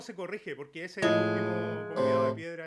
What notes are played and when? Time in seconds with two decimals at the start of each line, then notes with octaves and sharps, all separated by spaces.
1.02 A2 F3 G#3 E4
1.97 A2 C3 C5